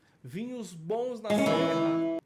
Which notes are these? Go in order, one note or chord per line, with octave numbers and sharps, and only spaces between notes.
G#3
C#4
E3